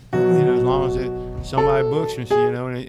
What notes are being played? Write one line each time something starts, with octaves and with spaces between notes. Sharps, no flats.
B2 F#3 F#4
A4
G#4